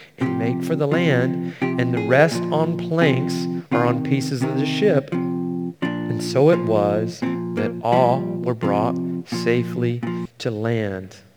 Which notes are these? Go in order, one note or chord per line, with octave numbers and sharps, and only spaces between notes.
C3 F3 G4
C3 F3
C3 F3 G4
G#4
A#2 F3
C3 F3 G#4
C3 D#3 F4
C3 D#3
C3 F3
A#2 F3 D4
A#2 F3
A#2 F3 C4
A#3
A#2 F3 G3
C3 F3
A#2 F3
A#2 F3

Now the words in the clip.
and make for the land, and the rest on planks or on pieces of the ship and so it was that all were brought safely to land.